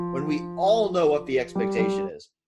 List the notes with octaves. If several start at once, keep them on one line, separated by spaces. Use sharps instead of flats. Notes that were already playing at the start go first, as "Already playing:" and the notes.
Already playing: F3
G3
G3